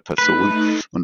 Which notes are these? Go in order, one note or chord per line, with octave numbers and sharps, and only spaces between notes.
A3 D#4 B4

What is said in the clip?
Person und